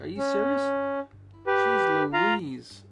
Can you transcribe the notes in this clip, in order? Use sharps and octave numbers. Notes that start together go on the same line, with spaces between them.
C#4
G4 B4
F4 F5 A#5